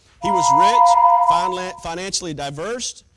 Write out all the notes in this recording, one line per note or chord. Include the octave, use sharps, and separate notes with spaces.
F5 A#5 B5